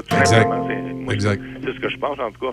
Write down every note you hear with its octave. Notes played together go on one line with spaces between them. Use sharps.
C3 F3 A3 A#3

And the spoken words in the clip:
Tout Exact. simplement, c'est moi, Exact. c'est ce que je pense en tout cas.